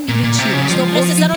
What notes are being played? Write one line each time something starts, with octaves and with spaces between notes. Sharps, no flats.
A#2
A#2
C3
C#3
F3